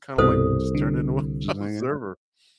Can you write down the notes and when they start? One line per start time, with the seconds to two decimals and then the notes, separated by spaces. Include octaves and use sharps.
0.18 C2 G2 B2 A4 C5 D#6
0.75 D3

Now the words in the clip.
kind of like just turned into a observer.